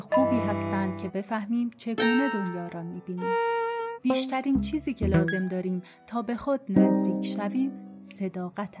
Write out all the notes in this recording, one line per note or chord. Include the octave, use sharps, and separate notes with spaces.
G2 E3 D#5 B5
A4 G5 A#5
A#4
C4
C#2
E2
E3
G#6
G3 C4 D#4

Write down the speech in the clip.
خوبی هستند که بفهمیم چگونه دنیا را می بینیم. بیشترین چیزی که لازم داریم تا به خود نزدیک شویم صداقت